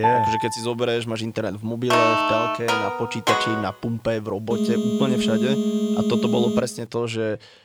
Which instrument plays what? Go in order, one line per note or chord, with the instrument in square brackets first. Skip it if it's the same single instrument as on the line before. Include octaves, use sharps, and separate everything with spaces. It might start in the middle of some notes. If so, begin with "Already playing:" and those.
[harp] A5
[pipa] A3 D#4
B3 A#4
F#3 G#3 B3 F#4
[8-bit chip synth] G#3 A3 G#4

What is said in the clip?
Yeah. Akože keď si zoberieš, máš internet v mobile, v telke, na počítači, na pumpe, v robote, úplne všade. A toto bolo presne to, že